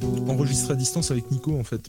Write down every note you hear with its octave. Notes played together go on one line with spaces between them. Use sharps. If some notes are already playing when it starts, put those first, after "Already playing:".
Already playing: B2 G3 F#4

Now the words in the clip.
enregistrer à distance avec Nico, en fait.